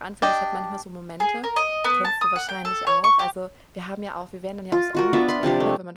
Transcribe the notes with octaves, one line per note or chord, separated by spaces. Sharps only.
D4 G4 D#5
G#4
A#4
D#5
B3
A5
D#6
F#5
G5
A4
C#5
C#6
G4
F4
F4 F#4 A#4
B3 D4 F4 E5
B5 C6
C3 F3 D4 G4
A3